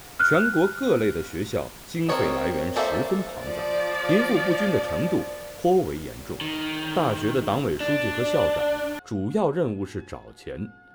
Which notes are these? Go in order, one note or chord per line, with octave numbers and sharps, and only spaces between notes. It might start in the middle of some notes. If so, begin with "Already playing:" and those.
F6 F#6
C4 C#4 A#4 C#5 D#5
A#3 A4 C5 C#5 E5
F3 D5
D#3
D4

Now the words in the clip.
全国各类的学校经费来源十分庞杂，贫富不均的程度颇为严重。大学的党委书记和校长。主要任务是找钱，